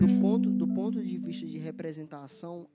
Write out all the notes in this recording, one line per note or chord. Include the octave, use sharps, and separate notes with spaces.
G3 G#3 B3